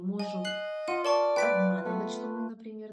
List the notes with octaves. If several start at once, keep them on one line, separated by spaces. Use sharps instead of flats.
D#5 G#5
F#6 C7 F#7
F4 F#5 D#7
A#4 D5 A5 C#6
B4 G5 B6 D7
A3 B3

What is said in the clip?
можем обманывать, что мы, например,